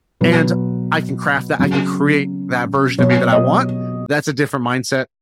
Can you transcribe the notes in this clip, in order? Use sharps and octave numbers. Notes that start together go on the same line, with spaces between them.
B2 F#3 B4
C#3 F#3
B2 F#3 C#5
D#5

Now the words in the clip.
and I can craft that. I can create that version of me that I want. That's a different mindset.